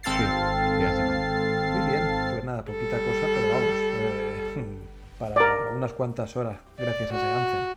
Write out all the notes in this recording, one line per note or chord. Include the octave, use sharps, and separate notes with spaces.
G#1 C4 A4 F5 A6 C7
G3 A4
A#4 D5
D5
F#4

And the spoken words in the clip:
30, que ya. Muy bien, pues nada, poquita cosa, pero vamos, eh, para unas cuantas horas gracias a ese Anthem.